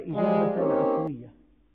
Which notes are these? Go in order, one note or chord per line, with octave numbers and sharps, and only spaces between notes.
F3 G3 G#3
A#3 C4 C#4 D#4 G4 C#5